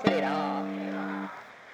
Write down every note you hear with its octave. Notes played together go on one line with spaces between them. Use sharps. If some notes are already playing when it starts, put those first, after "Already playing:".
G3 D4 A#4 E5 F5